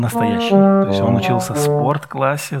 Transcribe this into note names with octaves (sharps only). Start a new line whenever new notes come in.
A#3
G3
G2
F#3
D3